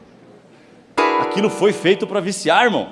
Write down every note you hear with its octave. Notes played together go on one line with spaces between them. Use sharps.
D4 E4 F#4 G#4 A#4 B4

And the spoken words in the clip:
Aquilo foi feito para viciar, irmão.